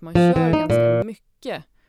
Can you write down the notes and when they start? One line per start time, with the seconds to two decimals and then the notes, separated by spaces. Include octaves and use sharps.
0.15 F3
0.36 E3
0.53 D#4
0.70 A#2